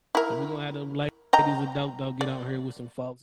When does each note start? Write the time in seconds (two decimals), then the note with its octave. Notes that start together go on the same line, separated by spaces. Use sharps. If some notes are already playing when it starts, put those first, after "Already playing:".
0.15 E4 A#4
1.33 D#5 G5 A#5
2.21 D5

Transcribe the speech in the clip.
So we're gonna have the ladies of dope dope get on here with some folks,